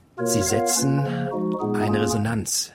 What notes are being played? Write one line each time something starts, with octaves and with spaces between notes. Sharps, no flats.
B2 A#3 F4 A#4 C#5
B3 F4 A#4 C#5 F5
A#3 C#4 F4 B4
C#3 F3 A#3
F3 G#3 D#4 F#4
A#2 G#3 B3 D#4 G#4
A#3 C#4 F4 G#4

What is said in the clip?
Sie setzen eine Resonanz